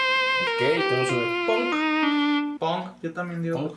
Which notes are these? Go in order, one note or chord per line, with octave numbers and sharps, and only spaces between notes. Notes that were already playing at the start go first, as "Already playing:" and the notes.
Already playing: C5
A#4
G4
F4
D#4
D4